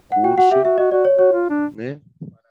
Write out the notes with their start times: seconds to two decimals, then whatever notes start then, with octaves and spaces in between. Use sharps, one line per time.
0.12 F#5
0.23 F#4 G5
0.37 F#4 F#5
0.51 G4 E5
0.64 F#4 E5
0.78 F#4 D#5
0.92 F#4 D5
1.05 C#5
1.19 F#4 C#5
1.32 F4
1.50 D4